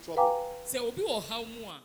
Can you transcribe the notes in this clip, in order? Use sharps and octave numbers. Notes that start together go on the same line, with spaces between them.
B4 F5 G5 G#5 A#5 D6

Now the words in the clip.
trouble, sɛ obi wɔ haw mu a